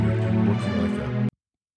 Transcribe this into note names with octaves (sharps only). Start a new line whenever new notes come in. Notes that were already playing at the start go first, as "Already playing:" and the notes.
Already playing: A2 F#3 A3
B2 G#3 D5